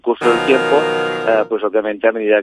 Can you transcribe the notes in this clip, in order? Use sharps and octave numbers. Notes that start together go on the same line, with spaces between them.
B2 D#3 F3 F#3 A#4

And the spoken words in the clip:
curso del tiempo eh, pues obviamente a medida